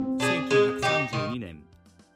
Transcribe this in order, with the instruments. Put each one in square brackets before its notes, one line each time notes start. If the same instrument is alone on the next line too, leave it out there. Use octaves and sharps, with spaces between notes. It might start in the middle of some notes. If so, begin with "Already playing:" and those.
Already playing: [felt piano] C4
[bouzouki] D4 G#4
G#3
D#4 G4
D#3